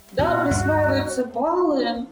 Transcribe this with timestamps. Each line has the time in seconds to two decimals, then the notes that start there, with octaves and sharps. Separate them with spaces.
0.19 A#2 B3 F#4
0.50 D2 G2 G#3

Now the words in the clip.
Да, присваиваются баллы.